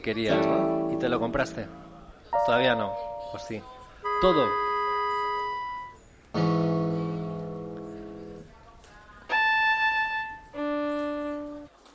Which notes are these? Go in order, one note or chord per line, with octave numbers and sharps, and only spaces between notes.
E3 G3 A3 C#4
D5 F5 A#5
G#4 B5
G#2 E3 C#4
A5
D4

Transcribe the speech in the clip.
querías, ¿no? ¿Y te lo compraste? Todavía no. Pues sí. Todo.